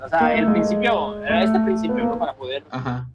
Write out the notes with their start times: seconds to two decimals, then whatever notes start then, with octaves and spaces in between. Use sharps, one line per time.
0.20 A#3
0.34 A3
0.48 G#3
1.30 A3
1.89 B3
2.00 A#3